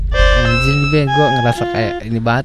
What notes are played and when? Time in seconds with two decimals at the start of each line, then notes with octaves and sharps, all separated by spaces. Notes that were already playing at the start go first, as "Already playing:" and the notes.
0.13 C5 D5
0.48 E6
1.09 G#5
1.56 F4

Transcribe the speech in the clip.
Anjir nih Ben, gue ngerasa kayak ini banget.